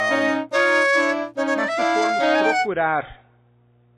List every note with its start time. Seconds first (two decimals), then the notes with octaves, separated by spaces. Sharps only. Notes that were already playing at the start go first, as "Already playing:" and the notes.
Already playing: D#5
0.10 C#4 D#4
0.52 D#4 F4 C#5
0.94 D4 E4
1.36 C#4 D#4 C#5
1.46 C#5
1.57 D5
1.68 E5
1.78 D4 E4 F5
2.20 C#4 D#4
2.34 G#5
2.43 G5
2.52 F#5